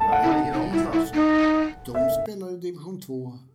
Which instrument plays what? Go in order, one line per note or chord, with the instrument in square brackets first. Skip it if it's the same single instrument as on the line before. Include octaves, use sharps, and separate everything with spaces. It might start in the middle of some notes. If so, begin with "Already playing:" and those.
Already playing: [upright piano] A5
F#5
[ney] E4
D#4
D#4
E4
E4
D#4
[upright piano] E5